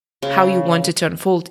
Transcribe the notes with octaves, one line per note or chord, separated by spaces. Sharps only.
C#3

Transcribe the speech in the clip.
how you want it to unfold.